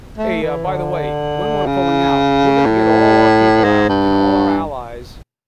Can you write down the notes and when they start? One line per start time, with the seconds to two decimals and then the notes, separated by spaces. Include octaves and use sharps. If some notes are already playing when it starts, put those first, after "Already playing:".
0.18 A3
0.42 E3
0.67 D3
1.66 C#3
2.65 A2
3.64 G#2
3.89 G2